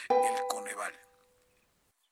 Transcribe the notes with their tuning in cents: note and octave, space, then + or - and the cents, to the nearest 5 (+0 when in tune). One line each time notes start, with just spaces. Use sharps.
B4 +15 G5 +15